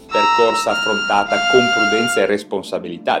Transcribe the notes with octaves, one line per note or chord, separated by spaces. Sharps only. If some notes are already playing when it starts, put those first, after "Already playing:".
A#5 E6
F6
F5 F6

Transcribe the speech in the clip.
percorsa, affrontata con prudenza e responsabilità